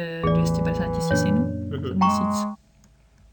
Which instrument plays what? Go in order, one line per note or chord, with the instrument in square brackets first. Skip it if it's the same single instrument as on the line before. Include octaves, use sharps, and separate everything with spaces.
[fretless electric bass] A1 E2 [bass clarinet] E3 [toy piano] G#4 D5
[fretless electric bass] F#2 A#2 D4 [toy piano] C#5
[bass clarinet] G#3 [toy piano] G5 A#5 C#6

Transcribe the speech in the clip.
250 tisíc jenů uh-huh. za měsíc.